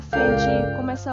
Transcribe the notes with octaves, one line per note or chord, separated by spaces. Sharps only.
C#2 A4 A#4 D5 F5 G5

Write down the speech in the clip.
frente e começa